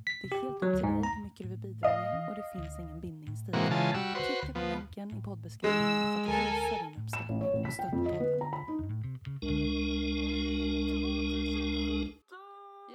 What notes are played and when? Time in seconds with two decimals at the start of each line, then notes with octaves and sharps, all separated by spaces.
0.07 B6
0.32 G4
0.62 F#3
0.83 G#2
1.03 A#5
1.83 D#5 F5
3.53 G#2 C3 E3 A#3 F#4
3.71 C#3 E3 G#3 F4 A5
3.94 G3 F#4 E6
4.15 F#4 B4 C5
4.55 F3 B3
5.64 G#3 E6
6.29 A4 A#4 G#5
7.13 E7
7.29 A1
7.41 C#5
7.53 A1
7.65 B6
7.79 G5
7.93 F2
8.06 D#5
8.20 B3
8.41 A#5
8.53 B5
8.68 D#4
9.42 C#2 G#3 D4 A#4